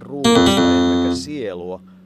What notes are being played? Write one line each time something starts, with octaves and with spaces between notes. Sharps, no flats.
A#3
F2
G3
F2